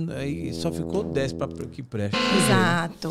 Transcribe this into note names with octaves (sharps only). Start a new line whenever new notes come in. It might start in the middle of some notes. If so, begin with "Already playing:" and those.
E2
A3 B3 C5